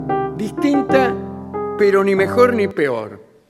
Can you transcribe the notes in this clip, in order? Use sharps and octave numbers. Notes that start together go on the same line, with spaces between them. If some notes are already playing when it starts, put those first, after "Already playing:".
Already playing: C#2 C3 D#3
G4
F4
G4
F2 C3 G3 G4
G#4
G2 G3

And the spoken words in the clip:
distinta, pero ni mejor ni peor,